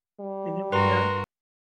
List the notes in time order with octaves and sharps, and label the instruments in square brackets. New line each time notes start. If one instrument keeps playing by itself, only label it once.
[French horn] G3
[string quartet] G2 F#4 A#4 [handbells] B4 C6